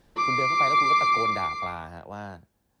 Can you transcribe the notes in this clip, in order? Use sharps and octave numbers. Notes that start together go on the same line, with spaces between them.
D6 C7